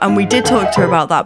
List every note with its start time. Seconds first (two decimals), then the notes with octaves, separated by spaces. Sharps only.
0.08 G#2 F5
0.31 A4 G6
0.44 D2 A4 F5 F#5 F#7
0.61 D#5 E5 F#5 G#5
0.76 C3 G#4 B4 C5 B5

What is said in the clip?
And we did talk to her about that.